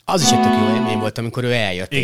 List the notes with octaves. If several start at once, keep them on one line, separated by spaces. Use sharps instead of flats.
A3 B3 F#4